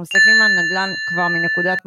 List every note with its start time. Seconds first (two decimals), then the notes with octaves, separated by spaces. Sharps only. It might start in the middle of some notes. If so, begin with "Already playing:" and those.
0.11 A6 F7